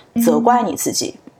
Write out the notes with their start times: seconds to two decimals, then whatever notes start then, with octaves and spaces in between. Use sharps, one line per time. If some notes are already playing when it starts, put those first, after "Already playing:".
0.16 A#3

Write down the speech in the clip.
责怪你自己，